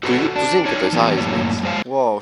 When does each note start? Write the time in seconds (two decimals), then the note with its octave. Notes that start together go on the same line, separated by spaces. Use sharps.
0.03 F#4 A4 B4 C5 E5 F#5
0.36 D4
0.65 D#4 C#5
0.93 E3 B3 G4
1.17 F#2 A2 A#3 C#5
1.63 G#3 C5 F5